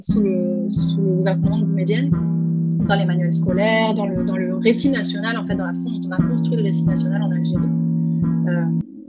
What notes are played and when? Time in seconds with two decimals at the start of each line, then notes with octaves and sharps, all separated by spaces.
0.09 F3 G#3 C4
0.76 E3 G3 C4
1.44 E3 G3 C4
2.12 E3 G3 A#3
2.80 E3 G3 A#3
3.48 F3 A#3 C#4
4.15 F3 A#3 C#4
4.84 F3 C4
5.50 F3 C4
6.19 E3 A#3 C#4
6.86 E3 A#3 C#4
7.54 E3 A#3 C#4
8.22 E3 A#3 C#4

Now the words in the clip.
sous, le, gouvernement de Boumedienne, dans les manuels scolaires, dans le, récit national, en fait, dans la façon dont on a construit le récit national en Algérie. Euh,